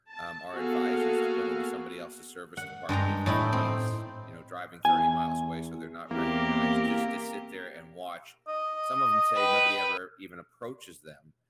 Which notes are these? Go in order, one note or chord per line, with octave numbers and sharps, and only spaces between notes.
A5
A#3 B3 F#4 G#4 A4 F5
F#5
G2 G#3 G5 A#5
A2 D#4 E4 G5
C4
E2 G#5
E2 A#3 C4 G4 A#4
D#5
B4 G5